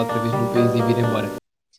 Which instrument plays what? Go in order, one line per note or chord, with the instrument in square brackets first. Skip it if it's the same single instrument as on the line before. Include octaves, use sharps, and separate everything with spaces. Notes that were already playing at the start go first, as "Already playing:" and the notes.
Already playing: [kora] A#3
D4
G3
B2
A#3
D4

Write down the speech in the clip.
outra vez no país e vir embora.